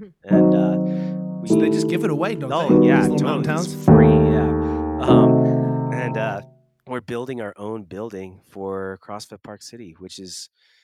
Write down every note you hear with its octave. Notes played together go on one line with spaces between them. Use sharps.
D#3 F#3 C4 D#4 F#4
D#3 A3 E4 G4
D#3 G3 B3 F#4
D#2 D#3 A3
C3 D#3 A3 D#4 F#4